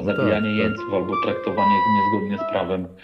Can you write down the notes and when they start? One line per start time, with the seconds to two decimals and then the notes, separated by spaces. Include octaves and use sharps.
0.08 F6
0.77 F4
1.12 D6
1.28 C5
1.57 B5
2.38 E5
2.55 B4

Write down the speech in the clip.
No tak, Zabijanie tak. jeńców albo traktowanie ich niezgodnie z prawem,